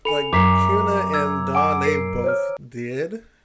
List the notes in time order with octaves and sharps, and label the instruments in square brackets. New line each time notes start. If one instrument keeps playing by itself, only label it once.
[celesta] A4 B5 [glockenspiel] G#5 C#7 F7
[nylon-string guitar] F#2 [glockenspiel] A#5 D6 [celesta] C6 B6 C7
[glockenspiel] E6 G#6
[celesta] F#5 G#5 D6 [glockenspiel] D7
[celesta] A#4 C7
C5 C#5 F6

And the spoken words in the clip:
like HyunA and Dawn, they both did